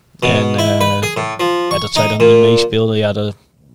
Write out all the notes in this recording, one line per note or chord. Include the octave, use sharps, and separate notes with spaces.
B2
E4
B4
G#4
A2
F3
C#6
D#4
A#2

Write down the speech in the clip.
En ja, dat zij dan niet meespeelden, ja, daar